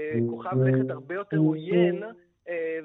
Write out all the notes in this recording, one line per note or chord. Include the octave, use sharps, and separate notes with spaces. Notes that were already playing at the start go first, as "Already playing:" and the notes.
A#2
C3
D#3
F3